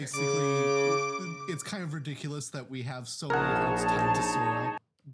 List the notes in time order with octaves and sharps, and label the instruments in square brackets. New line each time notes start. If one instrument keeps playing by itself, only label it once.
[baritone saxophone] C#3 [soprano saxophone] D6
[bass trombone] A#1 [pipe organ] D#4 G#4 C#5 [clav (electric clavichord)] A#4 F#5 [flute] A5